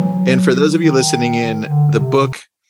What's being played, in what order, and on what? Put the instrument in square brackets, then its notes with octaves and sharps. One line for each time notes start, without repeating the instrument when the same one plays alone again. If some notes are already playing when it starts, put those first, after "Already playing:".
Already playing: [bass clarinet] E3 [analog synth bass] F#3
[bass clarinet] D#3
D3
C3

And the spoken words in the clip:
And for those of you listening in, the book